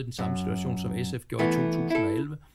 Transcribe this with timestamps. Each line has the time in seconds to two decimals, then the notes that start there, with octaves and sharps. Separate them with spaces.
0.19 F#2
1.39 E3 A3 B3
1.90 E4 A4